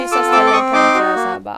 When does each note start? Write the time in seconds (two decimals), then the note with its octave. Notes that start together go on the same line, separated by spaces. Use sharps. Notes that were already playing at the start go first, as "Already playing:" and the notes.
Already playing: F4
0.12 A4 D6 E6
0.32 C4 D6 E6
0.47 D6
0.53 C4 C#6 D#6
0.73 D#4 C6 D6
0.94 F#4
1.15 A#3